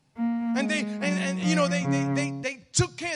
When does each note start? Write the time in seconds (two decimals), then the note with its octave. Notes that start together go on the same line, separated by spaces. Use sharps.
0.17 A#3
0.58 G#3
1.00 F#3
1.41 F3
1.82 C#3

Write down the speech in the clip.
And they, and, and you know, they, they, they, they took care.